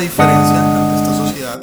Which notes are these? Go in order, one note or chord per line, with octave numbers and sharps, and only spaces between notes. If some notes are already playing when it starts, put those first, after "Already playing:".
G1 G#3 D4 D#5 F#5 D#6